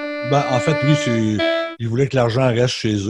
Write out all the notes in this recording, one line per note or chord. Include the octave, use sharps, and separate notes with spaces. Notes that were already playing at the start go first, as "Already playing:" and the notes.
Already playing: D4
E4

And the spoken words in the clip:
Ben, en fait, oui, c'est- il voulait que l'argent reste chez eux.